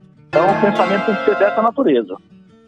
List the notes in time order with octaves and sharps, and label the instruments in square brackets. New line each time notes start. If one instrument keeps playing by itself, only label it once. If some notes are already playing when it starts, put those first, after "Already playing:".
[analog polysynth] D#3 F4 C5
[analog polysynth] A3 [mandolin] G#5
[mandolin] A#3 C#4 E5 [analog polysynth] C5 F5